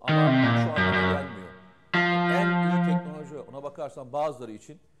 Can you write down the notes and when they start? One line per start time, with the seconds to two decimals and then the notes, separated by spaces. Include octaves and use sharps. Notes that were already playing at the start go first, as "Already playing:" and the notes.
0.09 D#3
0.27 C3
0.43 A#2
0.77 F#2
0.93 F#2
1.95 F3